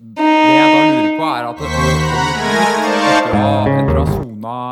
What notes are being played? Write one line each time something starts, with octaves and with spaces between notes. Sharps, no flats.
D#4
D#2 C5 C#6 B6
F#5 A#5 B5
G#3 A3 A#4 G#5 G#6 A#6
D#4 C5 D5 F5 A5 C#6
G#2
C#3
D#2
G1